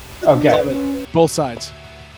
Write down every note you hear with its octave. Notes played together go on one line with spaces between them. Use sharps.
D4
B4
C#4